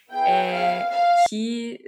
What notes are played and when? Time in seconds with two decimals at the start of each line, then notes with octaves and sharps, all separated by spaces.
0.11 B3 E4 G#4 G5
0.52 F5
0.92 F5